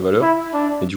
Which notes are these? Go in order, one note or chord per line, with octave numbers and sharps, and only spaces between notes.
E4
D4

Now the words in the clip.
valeur. Et du